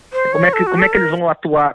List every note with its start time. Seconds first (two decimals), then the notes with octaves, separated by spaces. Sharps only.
0.13 C5
0.33 C#5
0.53 A4
0.67 F#4
0.79 A4
0.93 A#4